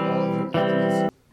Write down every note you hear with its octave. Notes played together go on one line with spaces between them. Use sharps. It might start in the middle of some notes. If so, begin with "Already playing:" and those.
Already playing: E3 G3 C4
E3 G3 C4